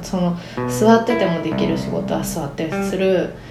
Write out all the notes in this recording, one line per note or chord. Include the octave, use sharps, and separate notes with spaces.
B2
E4
C2
G3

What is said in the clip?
その座っててもできる仕事は座ってする。